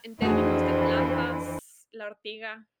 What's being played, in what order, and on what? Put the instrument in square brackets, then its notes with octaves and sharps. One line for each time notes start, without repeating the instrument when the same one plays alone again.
[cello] F2 E3 [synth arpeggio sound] A3 [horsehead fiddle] D4 C5 [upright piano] F#4 G#4